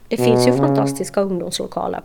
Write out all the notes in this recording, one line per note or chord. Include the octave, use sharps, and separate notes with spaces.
B2
C#3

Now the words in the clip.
Det finns ju fantastiska ungdomslokaler